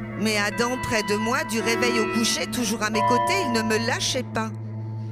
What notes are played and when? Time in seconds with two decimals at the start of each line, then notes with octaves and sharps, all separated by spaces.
0.11 C#5
0.52 B5 G6 B6 E7
1.60 E4 F#4 E5
1.96 B6 D#7 F7
2.94 D5 F5 B5 C6